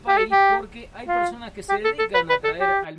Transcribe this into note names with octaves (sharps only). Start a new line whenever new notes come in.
G4
A4
G4
F4
G4
A4
A4
B4
B4
A4
G4